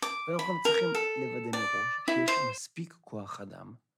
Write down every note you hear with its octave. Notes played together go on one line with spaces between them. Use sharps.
D6
B5
A#4
A4
D5
E4
C5